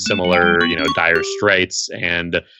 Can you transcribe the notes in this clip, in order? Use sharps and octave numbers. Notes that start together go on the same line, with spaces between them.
A3 F#6
F#3
G5
G3
B3 C#6
C#4
C#6
G4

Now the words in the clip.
similar you know dire straits and